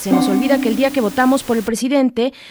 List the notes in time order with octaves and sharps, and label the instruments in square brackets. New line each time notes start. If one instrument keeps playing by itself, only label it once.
[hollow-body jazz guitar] C4 D4 F#5 C6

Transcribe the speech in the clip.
se nos olvida que el día que votamos por el presidente